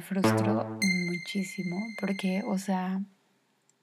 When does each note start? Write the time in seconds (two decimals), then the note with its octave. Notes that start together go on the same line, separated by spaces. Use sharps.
0.24 A2
0.82 C7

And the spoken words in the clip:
frustró muchísimo porque, o sea,